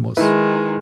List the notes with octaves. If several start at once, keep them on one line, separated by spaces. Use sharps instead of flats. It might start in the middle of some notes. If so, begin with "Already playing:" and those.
D#3 G#3 D#4 E4 B4